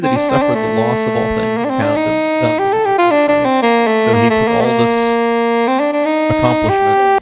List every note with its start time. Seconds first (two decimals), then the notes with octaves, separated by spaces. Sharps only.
0.03 C4
0.17 D4
0.30 C4
0.42 D4
0.55 A3
1.57 A#3
1.65 D4
1.70 C4
1.83 D4
1.96 D#4
2.59 G4
2.73 A4
2.85 G4
2.98 F4
3.11 D4
3.28 D4
3.45 C4
3.62 A#3
3.87 A3
4.14 A#3
4.30 A3
4.48 A#3
4.61 A3
4.65 A#3
5.68 C4
5.80 D4
5.92 D4
6.05 D#4
6.69 G4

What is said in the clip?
that he suffered the loss of all things and counted them dung that he might win Christ. So he took all this accomplishment